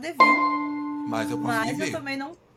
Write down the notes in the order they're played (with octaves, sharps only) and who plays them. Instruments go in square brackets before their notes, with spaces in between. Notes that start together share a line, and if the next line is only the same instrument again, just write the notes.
[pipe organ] D4 [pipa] C6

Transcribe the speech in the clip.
Devil. Mas eu posso Mas viver. eu também não.